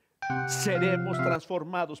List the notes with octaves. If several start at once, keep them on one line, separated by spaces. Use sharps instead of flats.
G5
C3 F#5
F3 F5
E5
C3 F5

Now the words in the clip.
seremos transformados